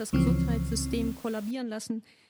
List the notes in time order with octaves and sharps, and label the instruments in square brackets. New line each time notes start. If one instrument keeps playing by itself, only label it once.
[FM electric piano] C#2 C#3 E3 F3 C4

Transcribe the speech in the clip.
das Gesundheitssystem kollabieren lassen.